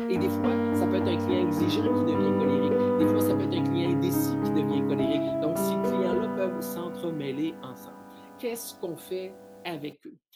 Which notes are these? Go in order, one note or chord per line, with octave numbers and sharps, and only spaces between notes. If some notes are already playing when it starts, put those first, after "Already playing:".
Already playing: A#3
G2
A#3
G2
G2
G2
G#2
B3
G3
B3
B3
G#2
C#3
C#3
C#3
D#4
G#3
C#3
E4
E4
G3
B3
B3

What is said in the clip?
Et des fois, ça peut être un client exigeant qui devient colérique. Des fois, ça peut être un client indécis qui devient colérique. Donc, ces clients-là peuvent s'entremêler ensemble. Qu'est-ce qu'on fait avec eux?